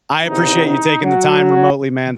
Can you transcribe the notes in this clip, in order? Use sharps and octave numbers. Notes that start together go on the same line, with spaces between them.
E2 C3 D#3 D#4
D#4
F#3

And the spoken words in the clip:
I appreciate you taking the time remotely, man.